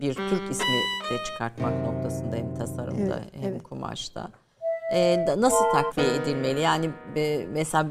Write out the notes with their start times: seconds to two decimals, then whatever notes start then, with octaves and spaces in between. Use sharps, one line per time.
0.16 G3
0.59 B5
1.02 D#5
1.58 F#2 C3 D#3
4.61 E5
5.47 A#4 E5 A5 C6
5.97 D#3 B3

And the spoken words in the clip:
bir Türk ismi de çıkartmak noktasında hem tasarımda Evet, hem evet. kumaşta. E, nasıl takviye edilmeli? Yani e, mesela